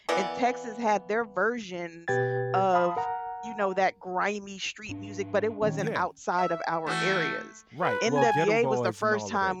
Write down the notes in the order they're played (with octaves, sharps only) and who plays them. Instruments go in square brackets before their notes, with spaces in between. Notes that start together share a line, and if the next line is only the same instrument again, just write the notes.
[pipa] E3 A#3 B3 D5
[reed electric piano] B2 G4 B4 G5 G#6 A6
F5 A5 B5 D#6
A#4 F#5 A#5
[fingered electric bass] G#2 D4
[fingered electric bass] A#2 F3 [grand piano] D#3 C#4
[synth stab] E5
[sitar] E3 F#4 [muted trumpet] A3
[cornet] B4
G#5